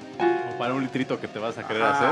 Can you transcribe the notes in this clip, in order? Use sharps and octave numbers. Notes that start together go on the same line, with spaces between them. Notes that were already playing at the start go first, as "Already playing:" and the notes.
F4 F#4 G#5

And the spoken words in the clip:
O para un litrito que te vas a querer Ajá.